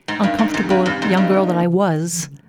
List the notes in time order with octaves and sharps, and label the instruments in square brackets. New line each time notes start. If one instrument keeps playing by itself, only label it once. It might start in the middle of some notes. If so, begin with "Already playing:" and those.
[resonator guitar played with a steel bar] G#2
[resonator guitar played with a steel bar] G2 [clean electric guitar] D#3
[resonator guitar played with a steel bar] G#2
[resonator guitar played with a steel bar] G#2 [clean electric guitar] C3
[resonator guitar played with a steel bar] G2
[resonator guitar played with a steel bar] G2 [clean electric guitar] C3
[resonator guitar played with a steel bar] G#2
[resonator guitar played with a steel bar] G2 [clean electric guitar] D#4
[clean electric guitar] A#3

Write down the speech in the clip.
uncomfortable young girl that I was,